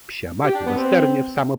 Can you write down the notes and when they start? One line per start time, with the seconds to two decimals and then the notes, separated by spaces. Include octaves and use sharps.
0.44 G4
0.55 D4
0.66 B3
0.77 C4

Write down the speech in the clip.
psia mać w westernie w samo